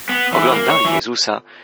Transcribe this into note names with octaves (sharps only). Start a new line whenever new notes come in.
B3
E3
A#3
C#5
E3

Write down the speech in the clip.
oglądali Jezusa